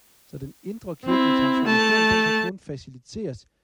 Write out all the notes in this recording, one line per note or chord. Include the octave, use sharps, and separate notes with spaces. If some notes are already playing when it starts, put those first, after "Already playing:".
C4 E4
A3 A5